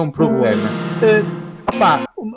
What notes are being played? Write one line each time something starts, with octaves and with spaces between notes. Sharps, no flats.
G3 A3 A#3
D#3 F3 G#3
A#2 C4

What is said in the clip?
um problema. Uh, opá,